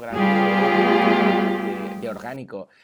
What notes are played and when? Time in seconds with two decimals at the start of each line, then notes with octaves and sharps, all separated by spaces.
0.13 G3 A3 B3 F4 G4 G#4